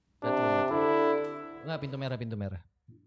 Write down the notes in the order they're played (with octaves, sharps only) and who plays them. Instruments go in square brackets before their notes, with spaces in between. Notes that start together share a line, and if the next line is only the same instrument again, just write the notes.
[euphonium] C3 [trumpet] D4
[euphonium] D3 [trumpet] E4